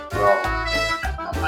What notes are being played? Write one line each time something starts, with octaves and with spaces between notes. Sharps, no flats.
F#4
E5